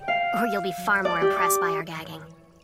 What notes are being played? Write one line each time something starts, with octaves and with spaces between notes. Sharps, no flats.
F5
D5
G4
D6